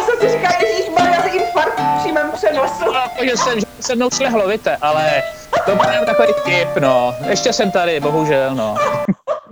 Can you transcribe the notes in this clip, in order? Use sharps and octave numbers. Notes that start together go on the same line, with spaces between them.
D#3 G#3 C4 E5
F5
E5
E3 G3 C4 F5
F#5
F5
F5
D3 F#3 A3 C4 F#5
A2 F#3
F#5
F5
E5
F5
D#3 G3 B3
E3 G3 B3
C3 D#3
D#5
E5
A#2 G3 B3 D#5
D#5
D5
C#5
C#5
C#3 F3 D5
D#5
D#3 G3 C4 F5
F5
E3 A3 C4 F5
B2 F#3 A3 D5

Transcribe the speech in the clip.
jsem si říkal, Ježíš já si infarkt v přímém přenosu. No, protože jsem, že se mnou šlehlovité, ale to byl takový tip, no. Ještě jsem tady, bohužel, no.